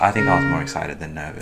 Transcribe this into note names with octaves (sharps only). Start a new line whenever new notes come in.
C#3 A#4